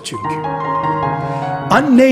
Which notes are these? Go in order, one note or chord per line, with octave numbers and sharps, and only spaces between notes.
C6
D#3 A#5
C#4 G#5
C6
C#4 A#5
C6
D#3 A#5
C#3 G#5
C#3
C#4 F#5
C#3